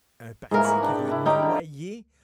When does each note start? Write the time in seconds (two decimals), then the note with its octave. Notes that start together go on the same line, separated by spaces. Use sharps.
0.51 G#2 E3 A#3 G#4 A#4
0.64 B5 C#6
0.83 D4 G5
1.08 D#3 E4
1.26 C#4 D#4 G4 G5
1.42 D3